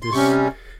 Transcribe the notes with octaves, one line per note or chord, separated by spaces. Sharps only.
C6
C3 G3 C#4 C#6